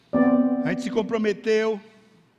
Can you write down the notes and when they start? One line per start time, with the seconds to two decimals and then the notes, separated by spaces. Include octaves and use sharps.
0.13 B3 C4 D5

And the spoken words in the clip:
A gente se comprometeu,